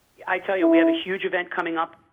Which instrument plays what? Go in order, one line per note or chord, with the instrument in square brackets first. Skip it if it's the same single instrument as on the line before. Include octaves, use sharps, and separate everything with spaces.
[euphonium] E4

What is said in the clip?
I tell you, we have a huge event coming up